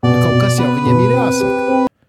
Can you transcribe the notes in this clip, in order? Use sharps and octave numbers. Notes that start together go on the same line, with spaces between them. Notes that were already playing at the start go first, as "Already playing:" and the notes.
B2 D5
B2
B3 B4
B2
C4
G4
C4